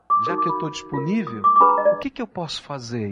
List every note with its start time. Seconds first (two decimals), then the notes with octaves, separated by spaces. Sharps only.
0.10 D6
0.26 D#4 F#4 A#4 D#6
0.38 D6
0.49 B5
0.94 F4 A#4
1.27 D#6
1.44 D6
1.56 D6
1.60 D4 G#4 B4 B5
1.69 A#5
1.78 D#5
1.85 D5